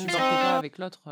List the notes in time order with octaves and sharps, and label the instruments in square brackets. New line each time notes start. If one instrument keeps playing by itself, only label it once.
[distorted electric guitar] F4
[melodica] C4 [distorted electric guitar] D#4
[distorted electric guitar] D4